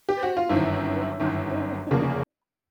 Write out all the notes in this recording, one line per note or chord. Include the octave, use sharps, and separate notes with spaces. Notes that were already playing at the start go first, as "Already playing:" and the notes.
G4
F#4
F4
G1 F#2 D#3 E4
G1 F#2 D#3
F1 E2 C#3 F3 A#3 G#4